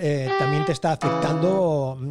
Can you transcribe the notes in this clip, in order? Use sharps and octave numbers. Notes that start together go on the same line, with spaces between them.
G4
C#3 E3